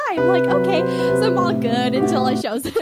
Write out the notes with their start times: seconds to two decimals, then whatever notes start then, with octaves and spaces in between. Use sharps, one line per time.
0.17 C3 B4
0.48 F#3 B4
0.78 C3 C5
0.99 B4
1.08 C3
1.38 A2
1.69 B3
1.96 G4
2.00 A2 F#4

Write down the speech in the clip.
I'm like, okay. So I'm all good until I shows it.